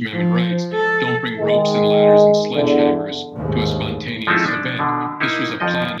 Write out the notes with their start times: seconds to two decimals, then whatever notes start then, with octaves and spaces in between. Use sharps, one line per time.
0.12 F3
0.73 A4
1.40 D#3 G#3
2.55 E2 D3
3.34 A1 D#2 G#2
4.27 F3 G#3 A3 C4 D#4 E4
4.48 D4
4.79 B2 D3
5.20 A#3 D#4 E4
5.60 F2 F3 D#5